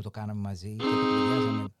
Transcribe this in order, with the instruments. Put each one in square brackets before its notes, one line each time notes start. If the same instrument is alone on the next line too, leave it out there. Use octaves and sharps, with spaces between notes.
[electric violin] C4 D#4 [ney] G#4